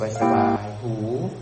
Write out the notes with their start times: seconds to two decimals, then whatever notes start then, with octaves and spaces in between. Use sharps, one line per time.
0.16 F5
0.21 A#3 E4 G4 G5